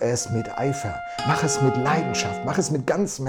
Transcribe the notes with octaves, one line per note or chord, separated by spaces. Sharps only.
F5
G#4
F#3 B3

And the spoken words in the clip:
es mit Eifer, mach es mit Leidenschaft, mach es mit ganzem